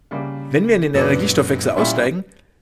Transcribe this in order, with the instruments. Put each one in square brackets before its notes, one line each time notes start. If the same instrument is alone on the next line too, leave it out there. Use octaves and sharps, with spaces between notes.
[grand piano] C#3 G3 A#3
[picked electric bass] F#2 A#2 [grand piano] F#3 B3 D4
[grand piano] A#2 G3 C#4 E4